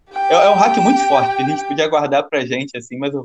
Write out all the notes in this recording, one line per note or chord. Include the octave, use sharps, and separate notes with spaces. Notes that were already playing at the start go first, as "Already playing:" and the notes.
G4 G5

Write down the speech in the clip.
é, um hack muito forte que a gente podia guardar pra gente, assim, mas eu